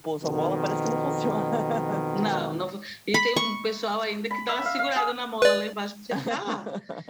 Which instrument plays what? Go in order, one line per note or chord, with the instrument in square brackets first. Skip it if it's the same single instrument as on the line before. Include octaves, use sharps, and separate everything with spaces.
[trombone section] F2 B2 D#3
[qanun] B5
C#6
[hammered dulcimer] B5
E5
F5
F5
G#4
[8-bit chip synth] B4 D5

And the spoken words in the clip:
poço, a mola parece que não funciona. Não, não e tem um pessoal ainda que dá uma segurada na mola lá embaixo para você falar.